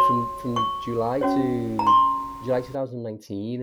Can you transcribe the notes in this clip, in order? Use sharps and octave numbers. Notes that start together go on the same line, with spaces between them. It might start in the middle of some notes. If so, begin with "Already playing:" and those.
Already playing: F#4 C#5 C6
C#6
C#4 F#4 C#5
A#5
C6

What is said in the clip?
from from July to July 2019